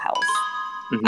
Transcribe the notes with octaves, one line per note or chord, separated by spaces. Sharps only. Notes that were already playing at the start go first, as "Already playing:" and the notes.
B5
G#6
C6
D#6